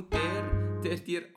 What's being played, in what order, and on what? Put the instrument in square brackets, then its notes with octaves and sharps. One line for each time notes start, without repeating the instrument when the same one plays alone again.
[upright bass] G2 [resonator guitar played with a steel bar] F3 G#3 D#4 G#4
[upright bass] G2